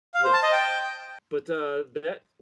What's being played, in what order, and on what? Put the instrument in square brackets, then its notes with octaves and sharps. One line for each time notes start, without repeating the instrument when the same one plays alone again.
[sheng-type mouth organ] F5
C5
A5
D#5
G5